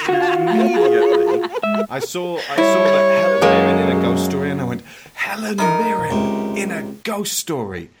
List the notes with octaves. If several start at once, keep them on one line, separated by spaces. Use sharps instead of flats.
F4 F#4
A3
G#4
G#3 E5
G3 E4 C#5
F#2 B2 G#3 A#3
F#2 D#4 A#4 B5
C#2 C3